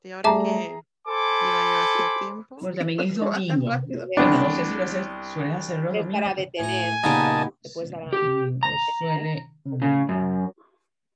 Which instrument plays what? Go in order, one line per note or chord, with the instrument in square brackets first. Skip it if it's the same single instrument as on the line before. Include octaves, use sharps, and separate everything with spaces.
[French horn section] G3 A3 [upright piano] G#4 A#5 [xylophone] E5 A5 D6
[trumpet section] A4 C5 G#5 B5 D6
[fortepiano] C2 B3 D4
[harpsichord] A2 A#5 [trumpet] G#5
[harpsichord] A#2 C#3 A#3 [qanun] B3 D#4 G4 [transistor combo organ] D#5 A5
[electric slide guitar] G4
A#5
C#3
F#2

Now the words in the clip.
Y ahora que iba yo hacía tiempo. Pues también es domingo. bueno, no sé si lo haces, sueles hacerlo Es domingo. para detener, ¿no? Puedes Sí, a- domingo detener suele. mm, a-